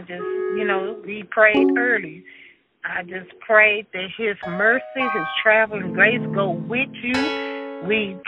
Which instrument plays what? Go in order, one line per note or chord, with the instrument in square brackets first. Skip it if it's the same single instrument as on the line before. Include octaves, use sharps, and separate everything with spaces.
[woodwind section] F#4 G#4
[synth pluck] C#4 F#4
[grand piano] D#5 F#5 G#6
[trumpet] G5 [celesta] C#6 D#6
[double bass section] B2 D#3 F3 A3 C4
[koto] C#4 A4 B4 C#5 G#5